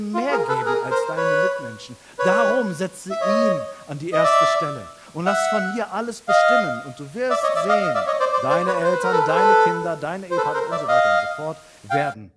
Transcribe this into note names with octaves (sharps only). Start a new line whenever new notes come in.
F4
G#4 A#4
A4 B4
G#4 A#4
A#4 C5
B4 C#5
B4 C#5
E5
C#5 D#5
D#5
D5 E5
E5 F#5
D#5 F5
D5 E5
C#5 D#5
D5 E5
D#5 F5
D#5 F5
D5 E5
C#5 D#5
C5 D5
C5 D5
C5 D5
B4 C#5
C5
B4
A#4
A4 B4
C5
A4 B4
C5
A4 B4
A#4 C5
D5 E5
D#5 F5
F5 G5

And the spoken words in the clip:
mehr geben als deine Mitmenschen. Darum setze ihn an die erste Stelle und lass von hier alles bestimmen. Und du wirst sehen, deine Eltern, deine Kinder, deine Ehepartner und so weiter und so fort werden